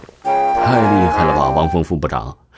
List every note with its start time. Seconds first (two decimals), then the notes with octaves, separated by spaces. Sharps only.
0.25 C#2 C#3 G5
0.54 A#1 A#2
0.73 G5
0.83 G#5
1.11 G#1 G#2
1.40 G2 G5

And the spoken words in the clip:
太厉害了吧，王峰副部长，